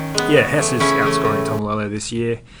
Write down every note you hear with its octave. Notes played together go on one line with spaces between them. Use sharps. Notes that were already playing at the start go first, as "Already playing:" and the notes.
Already playing: D#3 C#4
G#3 B3
C#3
E3 A3
C#3 C#4 E4
E3 A3
A2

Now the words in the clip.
Yeah, Hess is outscoring Taumalolo this year,